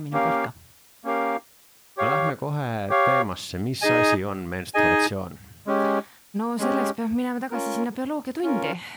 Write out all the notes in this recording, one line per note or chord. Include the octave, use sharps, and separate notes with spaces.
A#3 C#4 G4 A#4 F5
A#3 C#4 G4 A#4 F5
G4 C#5 F5
G4 C#5 F5
D#4 G#4 D#5 G#5
D#4 G#4 D#5 G#5
G#3 C#4 G4
G#3 C#4 G4
C#4 F4 A#4
C#4 F4 A#4